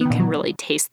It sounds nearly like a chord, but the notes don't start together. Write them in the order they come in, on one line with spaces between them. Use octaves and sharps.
B3 D#3 A#2 D3 F#3